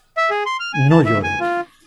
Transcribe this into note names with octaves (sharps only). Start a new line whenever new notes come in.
E5
G#4
C6
F6
G#5
A5
E5
G#5
F4